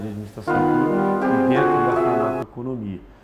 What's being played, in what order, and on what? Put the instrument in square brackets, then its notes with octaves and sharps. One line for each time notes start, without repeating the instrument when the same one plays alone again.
[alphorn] D#3 [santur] B3 F4
[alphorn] G3
[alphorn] C4 [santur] G4 G#4
[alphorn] D3 [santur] F4 F#4 G#4
[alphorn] C3 [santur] G#4 E5